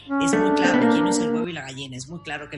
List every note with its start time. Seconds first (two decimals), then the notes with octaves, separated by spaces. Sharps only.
0.08 C#4
0.33 A3 D4
0.64 C4
0.74 B3
0.81 A#3